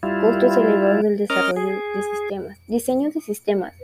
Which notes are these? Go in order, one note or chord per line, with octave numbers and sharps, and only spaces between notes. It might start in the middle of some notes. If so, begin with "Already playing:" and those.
G3 E4 F4
C#4 A#4 D#5 F6
G#4